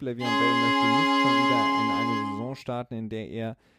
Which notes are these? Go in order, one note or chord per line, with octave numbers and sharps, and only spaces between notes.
C#4 G#4 C6